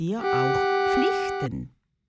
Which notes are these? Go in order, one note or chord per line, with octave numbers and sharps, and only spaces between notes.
G4 F#5